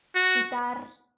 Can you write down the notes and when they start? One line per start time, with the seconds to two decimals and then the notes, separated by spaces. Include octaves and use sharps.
0.16 F#4